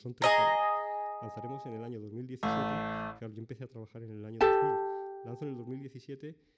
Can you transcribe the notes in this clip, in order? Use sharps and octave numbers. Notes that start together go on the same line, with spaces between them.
G#4 D#5 A#5
A1 A3
G4 A4 A5